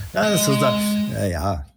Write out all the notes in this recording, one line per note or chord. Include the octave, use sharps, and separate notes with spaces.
G#3 D#5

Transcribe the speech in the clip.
Das ist so, äh, ja.